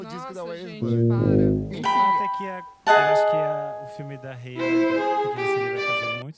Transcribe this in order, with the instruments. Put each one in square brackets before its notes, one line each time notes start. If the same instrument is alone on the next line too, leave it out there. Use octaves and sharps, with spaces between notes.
[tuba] A#2
G#1
[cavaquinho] G5 B5
G#4 D#5 F#5 A5
[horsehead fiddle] E4 C5
G#4
G4
D5